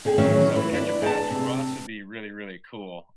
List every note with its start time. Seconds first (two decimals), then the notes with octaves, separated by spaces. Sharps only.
0.05 D3 G#4 G5
0.18 A2 D#3 E3 F#3 C#4 E5
0.55 E3 E4 B4
0.73 D4 E4 B4 D5
1.02 G#4 A5
1.31 C3